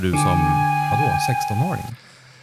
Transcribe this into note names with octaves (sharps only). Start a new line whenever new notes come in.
D3 G5 G#5